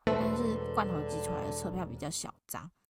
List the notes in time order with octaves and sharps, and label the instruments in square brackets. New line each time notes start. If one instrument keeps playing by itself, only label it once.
[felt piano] E1 [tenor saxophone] D3 [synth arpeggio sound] A3 [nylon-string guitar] B4 C5 E5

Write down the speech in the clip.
但是罐头机出来的车票比较小张，